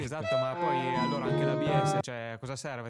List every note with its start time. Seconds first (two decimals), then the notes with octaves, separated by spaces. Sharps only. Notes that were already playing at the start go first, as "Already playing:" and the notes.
0.23 E5
0.53 F3
0.95 E3 A#3 B3 B5
1.25 D3 D#4 F4 G#4
1.66 D3 D#3 G3 D5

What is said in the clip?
sì, esatto, ma poi allora anche l'ABS, cioè, cosa serve?